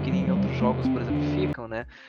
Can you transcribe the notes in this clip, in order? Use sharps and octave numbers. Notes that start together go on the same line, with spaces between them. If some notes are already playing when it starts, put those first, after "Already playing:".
Already playing: F#2 D3
F#3
F#3
E2 C3 G3
A3
C4
E2 D3 D4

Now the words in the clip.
Que em outros jogos, por exemplo, ficam, né?